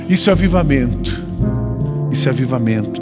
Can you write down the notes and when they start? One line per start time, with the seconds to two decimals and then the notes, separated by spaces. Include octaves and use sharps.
0.33 G1 F#2 F#3
1.39 A#1 C3 G#3
1.80 D3